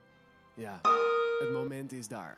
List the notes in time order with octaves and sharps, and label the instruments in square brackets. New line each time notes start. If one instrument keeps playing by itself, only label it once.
[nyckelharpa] A#4 [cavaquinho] D#6